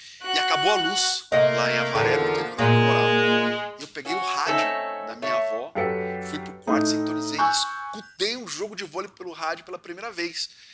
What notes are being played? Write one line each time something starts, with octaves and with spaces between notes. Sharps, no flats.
F#4 F#6
C3 A3 A#3 D#5
E2 D3 D#3 F3
A#2 G#3
C#4 F#4
A3 C4 C#4 D#4 A4
A3 C#5
F#2 G4 A4 B4 C#7
A2 A3 D#4
G#5 C#6 E6 F#6 G6